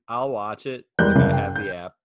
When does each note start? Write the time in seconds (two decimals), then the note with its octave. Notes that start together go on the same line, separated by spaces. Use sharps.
0.99 E2 G3 G#3 A#4 F#6 G6
1.16 F#1
1.33 G5
1.56 G6